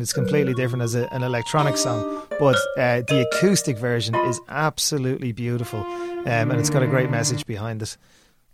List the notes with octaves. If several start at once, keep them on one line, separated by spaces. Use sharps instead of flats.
F#3 A#4 B4
A#2 C#6
A#5
D4 D#4 G4
D5
C5 C#5 F6
A#4 D#5 D#7
D5 D#5 F6
F4 D#5 B5
F4
D3 D#3 A#3 D4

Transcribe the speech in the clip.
It's completely different as a, an electronic song, but uh, the acoustic version is absolutely beautiful, um, and it's got a great message behind it.